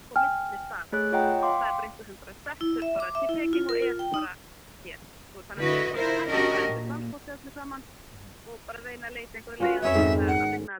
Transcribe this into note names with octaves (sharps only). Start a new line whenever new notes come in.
G5 G#5 F6
A3 G#4 C#5 F#6
F4 C#5 D#5 F#5 G5 A#5
F5 G5 C6 D6
E4
E5
D6
E5
E4
F4
A#4
F4
G5
D#4
D3 E4 F#4 B4 D#5
E4 F4 A#4 C5
C#4 D4 F#4 G4 A#4 D#5
A#2
C#4 F4 F#4 B4
F2 B3 C#4 C#5 E5
G#2 D#3
F#5